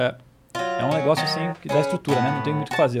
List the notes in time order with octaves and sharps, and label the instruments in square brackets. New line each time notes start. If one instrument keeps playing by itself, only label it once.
[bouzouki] F#3 F4
F#3 C#4
D#3 F#3
C#4 G#4 B4
A2 B3 F#4 F#5
F#4 A5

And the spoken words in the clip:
É. É um negócio assim que dá estrutura, né? Não tem muito o que fazer.